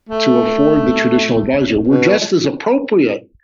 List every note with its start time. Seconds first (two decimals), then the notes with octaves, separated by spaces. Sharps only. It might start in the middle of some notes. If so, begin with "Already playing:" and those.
0.09 A3
1.87 B2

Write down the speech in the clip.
to afford the traditional advisor. We're just as appropriate